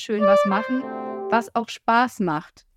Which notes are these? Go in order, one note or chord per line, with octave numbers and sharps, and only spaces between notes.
D5
C5
D2 C3 A3 C4
G4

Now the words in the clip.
schön was machen, was auch Spaß macht.